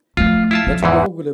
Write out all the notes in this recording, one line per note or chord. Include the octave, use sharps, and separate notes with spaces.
F3 A3 F4
E4 F4 A5
F3
E2 G#2 E3